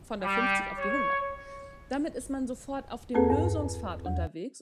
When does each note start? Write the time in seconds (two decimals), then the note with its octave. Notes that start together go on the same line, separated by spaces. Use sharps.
0.22 G3
0.78 C#5
3.14 E2 C4 G#4 A4 B4 A5
3.30 G2
4.06 E2